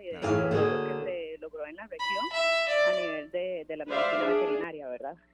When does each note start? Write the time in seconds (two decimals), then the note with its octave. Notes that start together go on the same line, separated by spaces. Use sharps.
0.22 F#2 A2 E3 G#4 F5
0.51 D3 A#3 F#4 G#4
1.99 B5
2.33 E5
2.68 D5
3.88 B4 C5 D5 E5 F5
4.21 D4 G#4